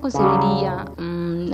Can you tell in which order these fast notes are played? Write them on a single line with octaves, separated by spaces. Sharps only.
C#3 G3 F#3